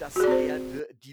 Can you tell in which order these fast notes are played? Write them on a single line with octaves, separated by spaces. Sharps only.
F#4 G#4 D5 C4 C5